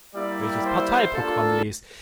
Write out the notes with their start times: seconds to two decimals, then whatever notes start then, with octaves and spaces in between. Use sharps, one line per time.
0.15 G3 A#3 E4 G4 D5
0.65 C5
1.15 A#3 D4 F4 A4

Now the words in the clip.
Wenn ich das Parteiprogramm lese,